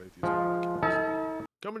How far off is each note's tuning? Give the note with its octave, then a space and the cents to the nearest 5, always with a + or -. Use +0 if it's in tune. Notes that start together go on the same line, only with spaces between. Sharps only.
F3 +0 G#3 +0
D#4 +45 A4 +30 A5 -30